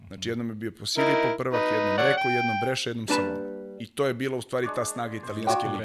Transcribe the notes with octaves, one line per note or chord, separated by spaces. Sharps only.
D#4 E4 A#4
D#4 B4
C#5 D5 F#5
G5
G3 A#3 D4 B4 A5 B5
G#3 D4 C#5
C5 D#5
D4 F4 F#4 C#5 G5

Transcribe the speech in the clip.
Znači, jednom je bio Posilipo prvak, jednom Reko, jednom Breša, jednom Savona. I to je bila u stvari ta snaga italijanske Zlatno lige.